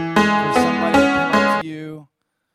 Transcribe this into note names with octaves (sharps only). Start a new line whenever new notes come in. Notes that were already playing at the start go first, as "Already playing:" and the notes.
Already playing: E3
G#3
B3
C#4
G#3